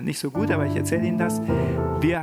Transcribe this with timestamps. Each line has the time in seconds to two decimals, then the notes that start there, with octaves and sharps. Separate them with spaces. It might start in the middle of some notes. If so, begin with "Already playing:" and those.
0.35 G2 D3 D4
0.49 E4
0.92 A2 E3
1.20 A4
1.48 E2 C3 E3 A#4
1.78 A4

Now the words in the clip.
nicht so gut, aber ich erzähle Ihnen das, wir